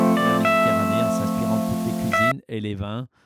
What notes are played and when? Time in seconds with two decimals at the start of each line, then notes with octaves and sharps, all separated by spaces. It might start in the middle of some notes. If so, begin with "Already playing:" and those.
Already playing: F3 A3 C4
0.17 D5
0.45 E5
2.13 E5